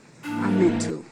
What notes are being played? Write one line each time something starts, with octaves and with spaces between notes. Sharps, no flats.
G#2 E3 A#3 D4